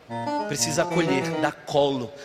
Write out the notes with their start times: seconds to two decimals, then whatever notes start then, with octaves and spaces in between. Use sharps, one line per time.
0.09 A#2
0.26 D4
0.39 G#3
0.57 A#2
0.75 F3
0.90 E3
1.06 F#3
1.20 E3
1.32 D#3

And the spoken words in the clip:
precisa acolher, dar colo.